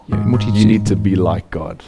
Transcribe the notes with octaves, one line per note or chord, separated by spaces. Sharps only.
G#2
G#2